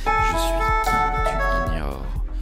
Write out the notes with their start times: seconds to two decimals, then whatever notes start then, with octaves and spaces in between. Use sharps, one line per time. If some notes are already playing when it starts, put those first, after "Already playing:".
0.06 A4 G#5
0.33 E4
0.60 A4
0.86 A4 F#5
1.12 A4
1.26 E5
1.39 C#5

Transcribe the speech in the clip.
Je suis tu ignores,